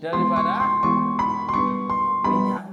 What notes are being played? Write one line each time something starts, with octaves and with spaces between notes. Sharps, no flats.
E3 G#3 B3 E4 G4 C6
C#6
C6
E3 G#3 B3 E4 G4 C#6
B5
C6
G3 B3 D4 G4 B4 C#6
C6
G3 B3 D4 G4 B4 B5